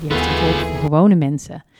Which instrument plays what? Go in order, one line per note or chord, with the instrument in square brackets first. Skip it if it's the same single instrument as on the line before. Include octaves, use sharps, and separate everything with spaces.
[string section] D#2 E3 G#4 [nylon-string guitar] B3 F#4 A4 [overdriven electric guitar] F4 B4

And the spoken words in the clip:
Die heeft ontworpen voor gewone mensen.